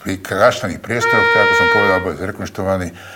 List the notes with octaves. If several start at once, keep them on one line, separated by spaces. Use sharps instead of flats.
A#4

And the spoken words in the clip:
krásnych priestoroch, ktoré, ako som povedal, boli zrekonštruovaní